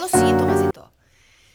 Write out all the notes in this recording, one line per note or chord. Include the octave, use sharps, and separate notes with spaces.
F#2 D3 F#3 A#3 F#4
G4